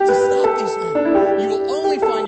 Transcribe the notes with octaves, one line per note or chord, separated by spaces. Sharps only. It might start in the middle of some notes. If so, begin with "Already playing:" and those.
Already playing: G4
B4
A4
D4
E4
G4
G4
A4